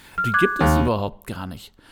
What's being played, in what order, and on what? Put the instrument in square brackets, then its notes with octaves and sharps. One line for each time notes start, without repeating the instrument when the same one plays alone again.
[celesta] F6
D6 F#6 G#6
[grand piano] D#2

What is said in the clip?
Die gibt es überhaupt gar nicht.